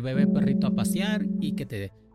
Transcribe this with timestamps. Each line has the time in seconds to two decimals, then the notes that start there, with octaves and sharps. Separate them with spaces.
0.15 F#3 G#3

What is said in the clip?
bebé perrito a pasear y que te,